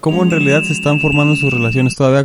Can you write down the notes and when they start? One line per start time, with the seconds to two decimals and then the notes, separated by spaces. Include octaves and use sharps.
0.09 F3 G#3 C#4 F#4 F7
0.30 E7
0.50 F7
0.71 F7
0.92 E7
1.12 F7
1.33 E7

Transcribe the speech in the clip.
cómo en realidad se están formando sus relaciones, todavía